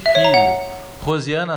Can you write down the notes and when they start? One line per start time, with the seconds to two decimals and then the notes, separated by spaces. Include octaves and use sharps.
0.06 E5
0.15 C#5
0.24 A#5
0.34 F#5